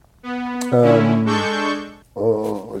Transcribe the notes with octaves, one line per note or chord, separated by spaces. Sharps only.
B3
D3 C#4 E4
G#3 D4 A4 C#6 G6